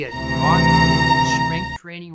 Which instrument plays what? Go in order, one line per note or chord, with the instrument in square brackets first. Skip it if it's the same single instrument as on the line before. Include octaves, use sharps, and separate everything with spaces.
[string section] D2 C3 E3 A#5